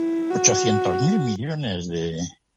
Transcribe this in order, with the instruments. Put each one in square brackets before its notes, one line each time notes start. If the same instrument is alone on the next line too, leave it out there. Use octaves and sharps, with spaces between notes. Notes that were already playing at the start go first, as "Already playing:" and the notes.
Already playing: [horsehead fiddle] E4
F#4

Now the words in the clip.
800 mil millones de,